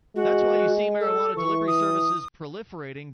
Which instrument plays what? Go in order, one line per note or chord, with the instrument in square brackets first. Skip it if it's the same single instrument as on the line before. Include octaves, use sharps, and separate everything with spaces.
[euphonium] G#3 [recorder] F#4
[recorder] A4
[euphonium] E3 [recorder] C#6
[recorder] D#6